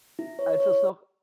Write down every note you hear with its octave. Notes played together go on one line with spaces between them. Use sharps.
E4
C#5
C#5